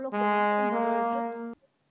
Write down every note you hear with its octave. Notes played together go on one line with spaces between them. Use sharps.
G#3
A#3